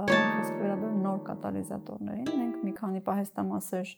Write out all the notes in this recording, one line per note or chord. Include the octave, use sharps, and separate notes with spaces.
D#3 F3 G3 A3 A#3 D#4 C#5 A5
E4 G4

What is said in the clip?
խոսք վերաբերում նոր կատալիզատորներին։ Մենք մի քանի պահեստամասեր